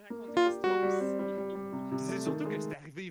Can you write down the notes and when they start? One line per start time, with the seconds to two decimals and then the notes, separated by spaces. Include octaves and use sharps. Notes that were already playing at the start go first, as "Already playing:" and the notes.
0.10 A#3
0.28 D4
0.37 F4
0.46 G4
0.64 G3 F#4
0.83 G3
1.00 C4
1.19 G3
1.37 G3
1.55 G3
1.73 C3
1.92 C3
2.08 A3
2.27 D#3
2.45 G#3